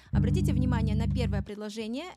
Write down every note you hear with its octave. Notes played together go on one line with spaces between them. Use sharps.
C#2 G2 D3